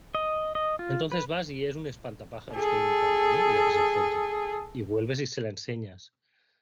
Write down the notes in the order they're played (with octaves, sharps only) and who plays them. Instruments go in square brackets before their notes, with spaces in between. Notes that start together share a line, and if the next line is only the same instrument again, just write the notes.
[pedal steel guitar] D#5
D#5
F4
B4
[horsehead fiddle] G#4 A4